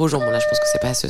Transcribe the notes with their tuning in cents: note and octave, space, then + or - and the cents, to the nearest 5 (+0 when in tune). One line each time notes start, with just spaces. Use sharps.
D5 +45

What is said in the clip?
aux gens? Bon là je pense que c'est pas à ce